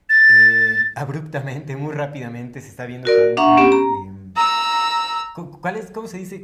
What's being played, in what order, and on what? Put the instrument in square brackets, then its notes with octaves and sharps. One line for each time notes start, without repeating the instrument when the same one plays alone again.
[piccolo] A6
[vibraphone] F#4 A#4 D5
D4 E5 F#5 A#5 C#6
B3 C#4 G4
A#5
[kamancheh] A#5 E6